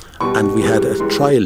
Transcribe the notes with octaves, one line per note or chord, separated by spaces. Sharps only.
B2 G3 C#6
G#2 E3 G3
G#2 E3 G3 C6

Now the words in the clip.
and we had a trial